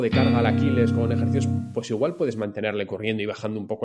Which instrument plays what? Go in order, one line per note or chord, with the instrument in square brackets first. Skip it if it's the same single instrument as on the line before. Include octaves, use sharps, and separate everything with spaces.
[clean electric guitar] G2 C3 A#3